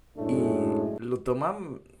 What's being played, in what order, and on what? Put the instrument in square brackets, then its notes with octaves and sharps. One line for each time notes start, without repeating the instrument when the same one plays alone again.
[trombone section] F#2 A2 G#3 A3 D4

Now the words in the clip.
y lo toman,